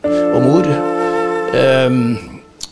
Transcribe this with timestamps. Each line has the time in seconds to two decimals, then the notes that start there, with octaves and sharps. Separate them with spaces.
0.04 F3 D4 A4